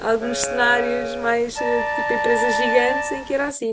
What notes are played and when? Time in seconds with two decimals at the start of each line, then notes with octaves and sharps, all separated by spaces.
0.21 C#3
1.57 D5 A5 A#5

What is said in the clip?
alguns cenários mais eh, tipo empresas gigantes em que era assim,